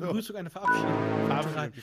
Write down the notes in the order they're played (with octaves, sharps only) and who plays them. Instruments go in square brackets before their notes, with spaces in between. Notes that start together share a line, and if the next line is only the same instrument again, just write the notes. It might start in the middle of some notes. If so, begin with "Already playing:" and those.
[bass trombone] A1 [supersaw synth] A2 D#3 [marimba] B5 F#6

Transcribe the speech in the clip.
Begrüßung, eine Verabschiedung. Verabschiedung.